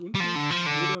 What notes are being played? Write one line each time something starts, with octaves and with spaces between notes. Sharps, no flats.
G3
F3
D3
F3
D3